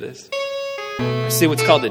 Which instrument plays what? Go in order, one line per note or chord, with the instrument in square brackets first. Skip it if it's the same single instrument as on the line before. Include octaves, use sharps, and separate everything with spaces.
[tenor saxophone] C#5
G#4
[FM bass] B2 [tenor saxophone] A3
[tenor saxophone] A4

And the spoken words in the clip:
this, I say what's called the